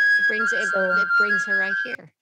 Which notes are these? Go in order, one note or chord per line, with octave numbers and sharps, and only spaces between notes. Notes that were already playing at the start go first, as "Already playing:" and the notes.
Already playing: G#6
F6
G6
F6
G6
F6
F6
G#6
G#6
G6